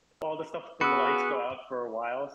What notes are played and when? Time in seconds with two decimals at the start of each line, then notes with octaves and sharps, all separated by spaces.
0.81 B3 F#4 G#4 B5 E6